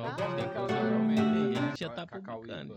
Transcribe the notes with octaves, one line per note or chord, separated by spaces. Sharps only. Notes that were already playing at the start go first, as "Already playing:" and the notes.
C#3 F3 F#3
G4
G3 A3 F#4
F#4 G4 E5
C3 C4 D4